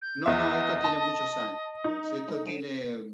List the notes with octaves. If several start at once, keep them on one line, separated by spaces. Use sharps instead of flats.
G6
E2 B3 D#5 E5
A5
D#4